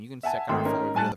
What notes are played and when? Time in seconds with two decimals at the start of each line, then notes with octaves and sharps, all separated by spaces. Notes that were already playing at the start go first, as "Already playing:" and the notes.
0.23 E5 F#5 G#5 A5
0.49 G#1 A3 G5 C6
0.65 C#4 D#4 A#4
0.94 A2 G3 G#5 A5 F#6 A6